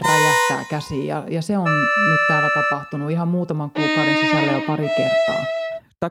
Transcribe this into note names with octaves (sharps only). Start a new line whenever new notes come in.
B4 A#5 C6
D5 E6
D#4
E5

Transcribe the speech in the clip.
räjähtää käsiin ja, ja se on nyt täällä tapahtunut ihan muutaman kuukauden sisällä jo pari kertaa. Tämä